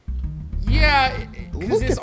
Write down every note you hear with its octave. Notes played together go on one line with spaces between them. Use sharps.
B1
D#3
D#2
D1
G1
F4
G#1
A3
F3
E2
A#2
G#1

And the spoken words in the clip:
Yeah, because his at that.